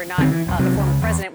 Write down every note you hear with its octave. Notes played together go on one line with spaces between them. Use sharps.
D3 D#3 G3 C4
E3
E1 B1
C3 F#3
C#2 C#3
E2